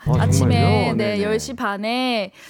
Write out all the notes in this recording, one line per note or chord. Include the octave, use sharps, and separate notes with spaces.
D#3
G2 D3 E3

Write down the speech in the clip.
아, 정말요? 네, 네네. 10시 반에